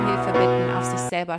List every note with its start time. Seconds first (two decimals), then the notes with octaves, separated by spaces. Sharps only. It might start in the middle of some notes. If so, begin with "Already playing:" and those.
Already playing: C2 B2 B3 D#6
0.34 B2 B3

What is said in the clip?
Hilfe bitten, auf sich selber